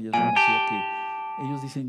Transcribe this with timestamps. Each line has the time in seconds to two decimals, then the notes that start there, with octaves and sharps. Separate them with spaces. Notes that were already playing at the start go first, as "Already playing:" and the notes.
0.14 B1 A#2 G#5
0.36 G4 A5